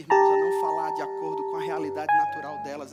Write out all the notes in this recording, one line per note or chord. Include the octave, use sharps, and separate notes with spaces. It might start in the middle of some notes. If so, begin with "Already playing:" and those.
G4 A5 A#5
G#5